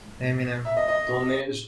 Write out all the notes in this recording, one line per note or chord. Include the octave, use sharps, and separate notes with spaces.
E5
D#5
D#5